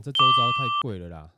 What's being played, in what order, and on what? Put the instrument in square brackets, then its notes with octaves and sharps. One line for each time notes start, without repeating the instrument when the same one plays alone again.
[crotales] D6 G7